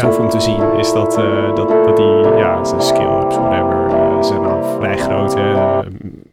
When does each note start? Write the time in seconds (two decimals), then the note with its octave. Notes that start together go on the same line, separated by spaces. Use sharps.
0.03 A#2 A3 E4 A4
0.59 A#2 A3 E4 A4
1.14 A#2 A3 E4 A4
1.68 A#2 A3 E4 A4
2.24 C3 E3 G3 A#3
2.79 C3 E3 G3 A#3
3.34 C3 E3 G3 A#3
3.89 C3 E3 G3 A#3
4.45 C3 G3 C4
5.00 C3 G3 C4
5.55 C3 G3 C4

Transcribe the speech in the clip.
tof om te zien. Is dat, uh, dat, dat die, ja, zijn skill-ups, whatever, uh, zijn nou vrij groot. Hè,